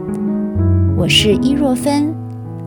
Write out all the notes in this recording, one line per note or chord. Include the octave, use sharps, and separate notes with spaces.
G#3
F#2
D2
B3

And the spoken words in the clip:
我是伊若芬，